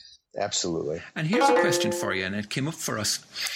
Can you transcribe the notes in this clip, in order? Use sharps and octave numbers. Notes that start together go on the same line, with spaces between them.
B3
C#4
B3
F3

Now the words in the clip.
Absolutely. And here's a question for you, and it came up for us